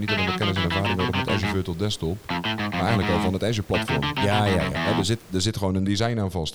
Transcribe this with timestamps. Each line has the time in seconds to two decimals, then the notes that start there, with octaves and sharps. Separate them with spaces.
0.09 A3
0.18 G#3
0.28 F#3
0.43 F3
0.57 E3
0.72 E3
0.86 A#2
1.00 B2
1.15 C3
1.29 A2
1.44 G#2
2.30 F2
2.45 A2
2.59 G#2
2.73 F2
2.89 G2
3.03 G#2
3.75 A2
3.89 C3
4.04 D3
4.18 C3
4.32 B2
4.47 G#2
4.61 F#2
4.76 E2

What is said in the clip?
niet alleen maar kennis en ervaring nodig met Azure Virtual Desktop, maar eigenlijk al van het Azure-platform. Ja, ja, ja. Er, zit, er zit gewoon een design aan vast.